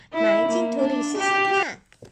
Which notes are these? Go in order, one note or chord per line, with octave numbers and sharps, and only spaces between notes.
E4
A#3
D4
G4